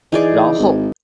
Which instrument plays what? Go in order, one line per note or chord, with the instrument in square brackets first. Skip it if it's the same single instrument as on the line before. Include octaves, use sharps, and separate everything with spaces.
[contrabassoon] E3 [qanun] D#4 G#4 D5
[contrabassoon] G#1